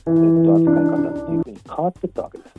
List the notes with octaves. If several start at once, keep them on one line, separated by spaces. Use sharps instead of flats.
E3
E3
D4
D4
E3